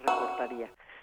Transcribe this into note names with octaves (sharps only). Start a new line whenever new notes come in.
F#4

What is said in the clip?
recortaría,